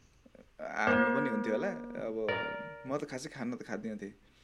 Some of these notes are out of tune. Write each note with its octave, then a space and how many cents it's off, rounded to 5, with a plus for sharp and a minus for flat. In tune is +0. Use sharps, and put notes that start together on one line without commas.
A#3 +40 C5 +25
A#4 +0 D5 -20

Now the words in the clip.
हान्नु पनि हुन्थ्यो होला। अब म त खासै खान त खाँदिनँ थिएँ।